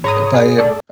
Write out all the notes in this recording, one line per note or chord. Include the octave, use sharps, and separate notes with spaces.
G#2 C#5 A#5 D#6
G#4
A3 A4 D5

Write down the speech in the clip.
bei,